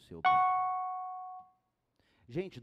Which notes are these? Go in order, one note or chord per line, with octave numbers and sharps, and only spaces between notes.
F#5 C#6